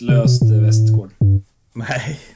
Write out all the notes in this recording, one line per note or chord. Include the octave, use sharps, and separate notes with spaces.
C3
B2
A2
G2